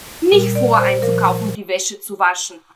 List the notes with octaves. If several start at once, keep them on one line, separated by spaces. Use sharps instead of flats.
A#2 G3 A#4
D5
C5
A#2 F3 A#4